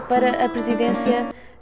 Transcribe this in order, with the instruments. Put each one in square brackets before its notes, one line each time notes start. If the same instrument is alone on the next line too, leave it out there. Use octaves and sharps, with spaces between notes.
[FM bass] A3 [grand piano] E4
[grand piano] E4
E4
D4
[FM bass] A3 [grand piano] D4
[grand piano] C#4
[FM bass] G3
[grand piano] A#3
[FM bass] A3 [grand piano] C#4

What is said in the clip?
para a presidência